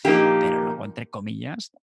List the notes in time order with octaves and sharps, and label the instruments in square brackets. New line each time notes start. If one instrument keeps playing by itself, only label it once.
[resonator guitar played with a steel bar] A#2 F3 A#3 D#4 G4